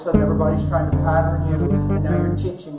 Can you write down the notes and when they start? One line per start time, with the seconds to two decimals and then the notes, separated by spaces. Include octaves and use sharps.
0.14 G1 F2 D3 G#3
0.92 F1 F2 D3
1.49 D#3
1.60 F3
1.70 G1 G2 D3 G3
1.89 G3
2.09 F3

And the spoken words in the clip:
sudden, everybody's trying to pattern you, and now you're teaching